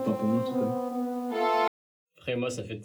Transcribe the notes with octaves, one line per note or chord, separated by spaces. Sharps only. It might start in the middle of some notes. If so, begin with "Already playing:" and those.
Already playing: C4
B3
B3
A3 F4 A4